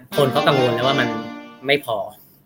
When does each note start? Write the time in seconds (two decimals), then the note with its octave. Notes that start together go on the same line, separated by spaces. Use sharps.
0.13 G3 A#3
0.31 D#3
0.36 D4
0.47 D#3 F4
0.59 D#4
0.65 F4
0.82 A#3 D4